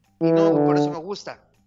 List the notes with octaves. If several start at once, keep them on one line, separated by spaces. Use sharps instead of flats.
E3
D3